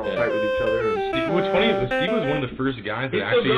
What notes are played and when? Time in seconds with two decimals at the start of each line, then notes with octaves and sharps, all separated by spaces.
0.03 C5
0.16 D5
0.30 C5
0.66 C5
0.81 A4
0.97 G4
1.13 E4
1.29 G3
1.91 C4
2.07 A3
2.23 C4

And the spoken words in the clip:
all Yeah. tight with each other. And Steve, what's funny is Steve was one of the first guys that He's actually